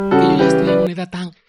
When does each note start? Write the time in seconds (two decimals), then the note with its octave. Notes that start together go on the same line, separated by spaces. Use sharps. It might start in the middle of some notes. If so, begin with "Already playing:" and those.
Already playing: G3
0.11 C#3 F#4 A4
0.39 E3 G4 B4
0.67 B4 D5